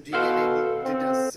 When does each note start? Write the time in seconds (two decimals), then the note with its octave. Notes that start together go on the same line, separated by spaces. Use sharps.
0.13 B2 A4 C5 F5 F#5
0.84 C4